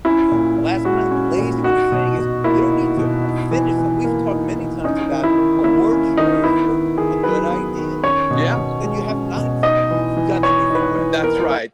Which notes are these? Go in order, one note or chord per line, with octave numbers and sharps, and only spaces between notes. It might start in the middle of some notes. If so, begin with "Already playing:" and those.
C#4 E4
A#2
A#2
G#3 F#4
C#4
A#2
D#4 F#4
B2
B2
A#3 E4
D#4
B2
D#4
E3
E3
A#3
D#4
E3
C#4 D#4
D#3
E4
D#3
A#3 E4
C#4
D#3 D#4
B3 E4
D#3
D#3 G#4
F#3 B4
B3
D#3
C#4 C#5
B2
B2
G#3
C#4
B2
D#4 D#5
E3
E3
B3 C#5
D#4
B4
C#5
E3
B3 A#4